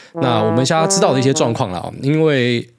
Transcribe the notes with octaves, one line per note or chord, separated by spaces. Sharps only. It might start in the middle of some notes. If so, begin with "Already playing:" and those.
E3
G3
D#3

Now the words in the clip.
那我们现在知道的一些状况了，因为。